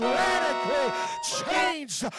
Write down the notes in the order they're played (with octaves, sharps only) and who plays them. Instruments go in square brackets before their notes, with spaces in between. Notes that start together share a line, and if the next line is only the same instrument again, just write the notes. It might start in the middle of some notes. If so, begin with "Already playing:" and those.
[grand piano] A#3 B3 [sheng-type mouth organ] F#4 E5 F#5 [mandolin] G4 D#5 [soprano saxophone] A#5
[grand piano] C5 C#5 D#6
[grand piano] D#4 D5 [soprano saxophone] E4 [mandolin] F#5 B5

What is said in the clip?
radically changed